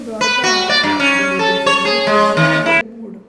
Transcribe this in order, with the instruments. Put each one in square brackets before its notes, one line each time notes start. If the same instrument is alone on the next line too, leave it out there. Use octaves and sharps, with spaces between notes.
[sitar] B4
F#4
D5
G2
C#4
A4
C#5
G#4
G#3
D#3
E4